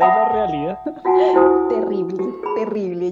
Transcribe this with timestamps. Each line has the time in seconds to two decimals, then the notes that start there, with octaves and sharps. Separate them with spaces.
0.01 E5 F#5 A5 B5 D6 D#6
1.05 F4 F#4 F#5 G#5 A5
1.33 E4 F#4 G4 C5 G#5 D#6
2.19 G4
2.43 G#4 B5